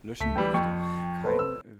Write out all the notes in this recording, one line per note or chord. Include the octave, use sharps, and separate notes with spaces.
C#2 A3 B6
D2 E3 G3 G5
F2 G5 C#6
F#1 A4 B4 C5
E6